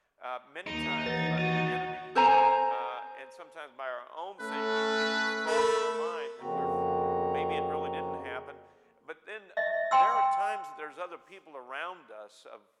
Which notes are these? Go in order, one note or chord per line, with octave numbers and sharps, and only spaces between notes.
D#2 D#4
E3 F#5 A6
D#4 F#4 D#5
A4 C5 G#5 A#5
A3 C#4 A4 B4
A3 A#4 B5
F2 C#3 A#3 C4 F#4 A#5
D#5 E5
G5 C6 E6